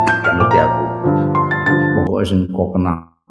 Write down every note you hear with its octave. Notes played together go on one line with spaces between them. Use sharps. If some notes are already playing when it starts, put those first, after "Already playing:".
Already playing: A2 F3 A5
G6
F6
A#2 F3 D6
A#5
A#5
G2 D3 F3
C6
A6
G2 D3 F3 A6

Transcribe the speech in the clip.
kan ngerti aku. Pokoknya sing kok kena